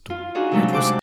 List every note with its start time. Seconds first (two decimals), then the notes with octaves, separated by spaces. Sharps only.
0.10 F4
0.35 D4 D#4 F#4 G#4
0.52 C3 F#3 G#3 A3 D4 A4
0.73 C5 D6 F#6